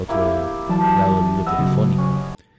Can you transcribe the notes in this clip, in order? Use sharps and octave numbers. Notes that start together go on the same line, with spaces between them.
A#3 E4 G4
E3 F#3 G3 A5
B3 D#5 E6
C#3 F#3
C#4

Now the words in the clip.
otro lado del hilo telefónico,